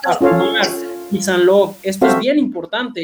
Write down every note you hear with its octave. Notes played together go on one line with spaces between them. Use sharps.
C#4 F4 A4 C#5 F5
C4 F#4 A4 C5 E5 F5